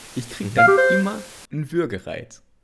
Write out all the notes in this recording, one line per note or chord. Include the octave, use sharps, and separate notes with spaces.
F5
G4
C5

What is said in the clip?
Ich kriege Mhm. dann immer einen Würgereiz.